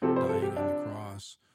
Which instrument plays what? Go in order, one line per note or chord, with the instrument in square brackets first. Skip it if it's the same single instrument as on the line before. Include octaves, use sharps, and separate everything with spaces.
[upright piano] C3 F3 C4 A4
C5
A4
G4
D4